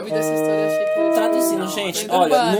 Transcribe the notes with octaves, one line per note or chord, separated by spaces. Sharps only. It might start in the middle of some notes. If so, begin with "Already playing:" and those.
D#3 D#5
E4